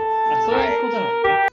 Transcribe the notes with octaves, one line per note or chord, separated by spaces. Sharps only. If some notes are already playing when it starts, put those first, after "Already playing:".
Already playing: A4
A#4
G4